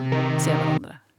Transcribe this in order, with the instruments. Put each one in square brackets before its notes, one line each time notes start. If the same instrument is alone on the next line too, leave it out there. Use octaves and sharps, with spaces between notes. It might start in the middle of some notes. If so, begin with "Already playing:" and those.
Already playing: [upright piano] C3
[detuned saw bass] D#3